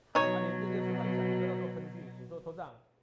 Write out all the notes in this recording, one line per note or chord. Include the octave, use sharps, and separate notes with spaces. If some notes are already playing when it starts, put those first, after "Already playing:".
B2 F#3 D#4 C#5